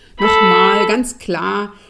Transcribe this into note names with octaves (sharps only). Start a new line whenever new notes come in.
A4 B5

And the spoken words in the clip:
nochmal ganz klar